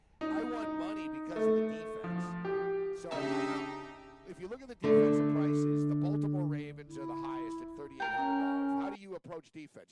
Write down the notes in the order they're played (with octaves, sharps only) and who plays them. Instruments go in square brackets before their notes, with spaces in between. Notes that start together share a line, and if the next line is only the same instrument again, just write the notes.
[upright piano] D#4
D#4
A3
F3
G4
[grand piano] C#3 D4 A#5 [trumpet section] D#4 [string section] G4 [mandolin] E5 A5
[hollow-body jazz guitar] D3 A3
[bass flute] E4
[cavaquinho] A#4 G5
[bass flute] C#4